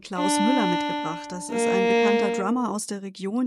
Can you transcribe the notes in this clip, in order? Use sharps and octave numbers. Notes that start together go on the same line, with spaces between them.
D4
A#3